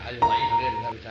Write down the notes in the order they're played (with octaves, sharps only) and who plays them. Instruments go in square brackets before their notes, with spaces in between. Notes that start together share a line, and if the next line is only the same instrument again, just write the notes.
[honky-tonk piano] A#5